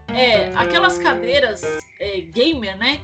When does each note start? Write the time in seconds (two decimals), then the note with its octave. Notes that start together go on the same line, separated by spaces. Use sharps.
0.08 A#3
0.34 F#3
0.59 F3
1.63 D#3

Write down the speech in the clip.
É, aquelas cadeiras é, gamer, né?